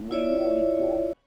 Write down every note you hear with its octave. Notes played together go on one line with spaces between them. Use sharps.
E4 F4 C#5 D5 E5